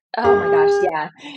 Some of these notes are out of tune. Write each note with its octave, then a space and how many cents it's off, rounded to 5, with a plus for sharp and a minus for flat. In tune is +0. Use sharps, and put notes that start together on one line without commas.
G4 +45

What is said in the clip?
Oh my gosh. Yeah.